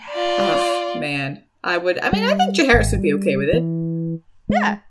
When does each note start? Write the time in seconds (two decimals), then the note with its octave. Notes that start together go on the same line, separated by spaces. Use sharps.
0.10 F4 D5
2.13 G3
2.74 G#1
2.98 G3
3.53 E3
4.49 G#3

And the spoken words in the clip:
Ah, man, I would. I mean, I think Jaehaerys would be okay with it. Yeah.